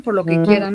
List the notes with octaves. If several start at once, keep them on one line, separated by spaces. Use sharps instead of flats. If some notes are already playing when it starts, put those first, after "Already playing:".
E3
G#3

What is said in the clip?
por lo que quieran,